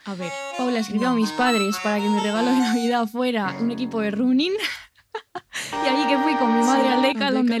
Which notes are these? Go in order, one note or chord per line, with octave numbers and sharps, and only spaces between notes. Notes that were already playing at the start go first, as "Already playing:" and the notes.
C#4
F4
F#4
C6
D#3
E6
F#3
A#4
A4
F3
F#5
F#2 C#3
D4 G4 A#4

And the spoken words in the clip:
a ver, Paula escribió No. a mis padres para que mi regalo de Navidad fuera un equipo de running. y allí que fui con mi madre Sí, al Decathlon de.